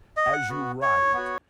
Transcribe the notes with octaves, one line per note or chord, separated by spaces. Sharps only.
D#5
F#5
B3 F#4
C#5
B3 F#4